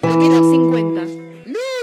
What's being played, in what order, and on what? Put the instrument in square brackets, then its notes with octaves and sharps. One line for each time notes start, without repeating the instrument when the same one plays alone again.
[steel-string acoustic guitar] E3